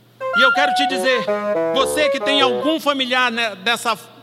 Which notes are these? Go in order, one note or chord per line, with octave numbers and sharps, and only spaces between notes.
C5
F6
F#5
F#3
C5
G#3
E3
D2
C#5
G#3
B2
C5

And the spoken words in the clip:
E eu quero te dizer, você que tem algum familiar nessa,